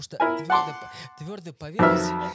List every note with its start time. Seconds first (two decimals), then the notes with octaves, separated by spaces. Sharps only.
0.20 E4 A#4 G#5
0.50 F#5 A5 C6 D6
1.79 F2 D#3 F#3 B4 E5 F6